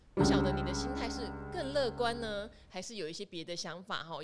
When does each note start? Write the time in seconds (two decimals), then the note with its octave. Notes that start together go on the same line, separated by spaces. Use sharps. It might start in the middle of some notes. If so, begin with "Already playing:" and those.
0.17 C#2 D3 G3